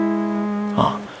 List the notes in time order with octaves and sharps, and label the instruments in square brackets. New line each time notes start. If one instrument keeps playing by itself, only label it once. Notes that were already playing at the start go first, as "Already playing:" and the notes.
Already playing: [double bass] G#3 [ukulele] E4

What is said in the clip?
啊，